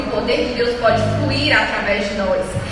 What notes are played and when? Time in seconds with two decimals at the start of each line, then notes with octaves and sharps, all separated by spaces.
0.13 B3
0.84 G#1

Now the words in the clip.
o poder de Deus pode fluir através de nós.